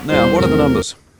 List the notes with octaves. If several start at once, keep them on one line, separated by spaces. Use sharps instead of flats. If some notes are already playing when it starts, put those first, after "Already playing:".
E2 E3 G3 C5
E2 C3 F3 A3 C4 A#4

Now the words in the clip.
Now, what are the numbers?